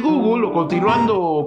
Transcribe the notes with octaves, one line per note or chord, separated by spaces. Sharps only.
F#3
D4 E4
G3 B3 G4
G2 C3 G#3 A#5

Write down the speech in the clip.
Google o continuando